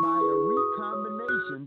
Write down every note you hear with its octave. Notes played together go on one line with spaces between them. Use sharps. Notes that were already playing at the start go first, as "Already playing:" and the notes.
Already playing: E4 C#6
G#4 B4
F#4 D#6
C#5
F#4 F#6